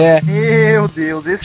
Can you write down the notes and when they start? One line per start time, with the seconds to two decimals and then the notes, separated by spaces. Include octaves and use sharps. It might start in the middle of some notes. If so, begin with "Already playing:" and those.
0.22 D#3
0.49 D#3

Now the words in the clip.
É, Meu Deus, esse.